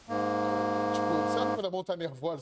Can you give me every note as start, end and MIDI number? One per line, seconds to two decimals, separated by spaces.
0.09 1.55 44
0.09 1.55 58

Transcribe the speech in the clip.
Eh, tipo, sabe quando a mão tá nervosa?